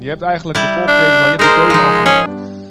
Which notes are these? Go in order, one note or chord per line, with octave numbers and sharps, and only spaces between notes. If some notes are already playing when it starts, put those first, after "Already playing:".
G3 E4
D4
G#3 D#4 A#4 C5
F3 D#4
C#4 G#4